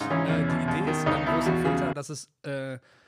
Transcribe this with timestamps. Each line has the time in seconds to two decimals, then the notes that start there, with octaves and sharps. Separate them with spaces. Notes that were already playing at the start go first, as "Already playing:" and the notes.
Already playing: G#2 C#3 D#4
0.10 E3 C#4
0.29 E2
0.48 B2
0.68 D#2
0.87 D#3
1.06 C#2 D#4
1.26 B2 E4
1.46 E2 F#4
1.65 C#3 G#4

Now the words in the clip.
Äh, die Idee ist beim großen Filter, dass es, äh,